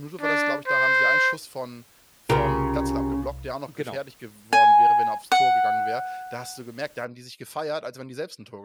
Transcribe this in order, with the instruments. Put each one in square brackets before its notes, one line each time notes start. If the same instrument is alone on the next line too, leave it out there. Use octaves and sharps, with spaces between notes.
[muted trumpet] D4
C5
[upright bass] C2 [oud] C#3 [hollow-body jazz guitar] F4 G4 A#4
[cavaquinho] G#5
F#5